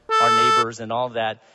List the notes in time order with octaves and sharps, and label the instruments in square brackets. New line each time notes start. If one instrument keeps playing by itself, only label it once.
[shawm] A4